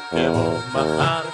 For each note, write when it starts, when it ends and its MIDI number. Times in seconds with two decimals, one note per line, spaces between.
0.12 0.56 40
0.74 1.04 39